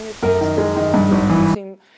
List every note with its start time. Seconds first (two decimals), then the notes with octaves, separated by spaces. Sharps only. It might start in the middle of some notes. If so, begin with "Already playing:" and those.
0.23 F#2 A#4
0.41 D#3
0.58 G#3
0.76 D#3
0.94 G2
1.12 G#1
1.30 E3